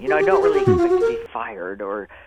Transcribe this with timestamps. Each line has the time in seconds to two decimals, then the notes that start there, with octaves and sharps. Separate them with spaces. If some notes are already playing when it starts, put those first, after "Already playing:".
0.07 G4
0.19 G4
0.31 G4
0.42 G#4
0.53 G4
0.66 F#4
0.78 F4
0.89 F#4
1.01 A#4